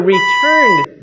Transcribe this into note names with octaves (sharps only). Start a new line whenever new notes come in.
B5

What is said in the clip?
returned